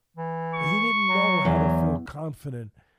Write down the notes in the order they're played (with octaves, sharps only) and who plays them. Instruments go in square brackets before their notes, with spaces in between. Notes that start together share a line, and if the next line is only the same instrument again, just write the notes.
[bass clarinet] E3
[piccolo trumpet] C#6
[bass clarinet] F#3
[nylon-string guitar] E2